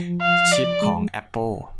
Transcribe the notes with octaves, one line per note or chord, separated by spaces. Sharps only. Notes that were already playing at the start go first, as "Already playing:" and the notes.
Already playing: F3
F5
D5
G#3